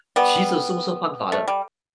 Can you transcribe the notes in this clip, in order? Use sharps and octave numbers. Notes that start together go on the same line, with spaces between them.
G3 B3
A3
G3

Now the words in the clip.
其实是不是犯法的